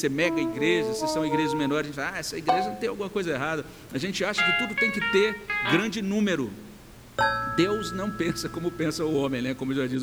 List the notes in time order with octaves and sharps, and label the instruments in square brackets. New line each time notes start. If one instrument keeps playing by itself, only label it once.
[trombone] E4
A3
D#4
A#4
[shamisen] C5 F#5
[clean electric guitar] G#4 F5
C#5
A#4
G#4
G3 G#3 F#4
[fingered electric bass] A#1 A#2 C#4 [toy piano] C#5 A5 [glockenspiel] E6 G#6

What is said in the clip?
ser mega igrejas. Se são igrejas menores, a gente fala, ah, essa igreja tem alguma coisa errada. A gente acha que tudo tem que ter grande número. Deus não pensa como pensa o homem, né? Como já diz